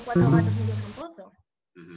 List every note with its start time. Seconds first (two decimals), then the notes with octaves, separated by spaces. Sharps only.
0.16 F3
0.21 B2
0.27 C#3
0.32 E3
0.38 G#2